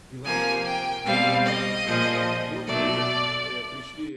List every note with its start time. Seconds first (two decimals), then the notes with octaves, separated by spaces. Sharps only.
0.25 C3 F3 A#3 G#5
0.65 G5
1.05 B2 G3 C4 F5
1.46 D#5
1.86 A#2 F3 G#3
2.67 B2 F#3 A3 D5